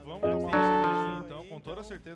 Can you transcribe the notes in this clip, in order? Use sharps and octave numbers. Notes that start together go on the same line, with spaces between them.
F2 G#4 D#5
F#3 D4 A4
F3